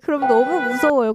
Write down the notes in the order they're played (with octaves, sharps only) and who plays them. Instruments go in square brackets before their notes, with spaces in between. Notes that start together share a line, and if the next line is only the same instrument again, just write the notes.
[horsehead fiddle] B4 [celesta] G5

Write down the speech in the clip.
그러면 너무 무서워요.